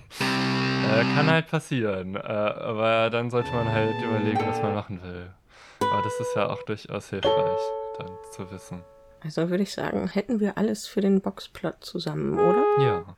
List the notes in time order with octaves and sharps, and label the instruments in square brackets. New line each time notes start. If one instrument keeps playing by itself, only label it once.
[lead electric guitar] C3 G3
[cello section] E2 C#3 [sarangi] A5
[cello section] A#2 B3 G#4
[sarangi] D3 [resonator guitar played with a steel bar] A4 G5
[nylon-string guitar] B4
[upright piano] A4 C#5 G7
[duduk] G#4